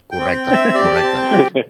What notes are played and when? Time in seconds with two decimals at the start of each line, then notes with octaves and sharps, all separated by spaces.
0.12 G5
0.18 C4
0.32 G5
0.47 C4
0.53 E5
0.67 E5
0.74 G4 D5
0.96 A5
1.03 C4
1.17 G5
1.31 G4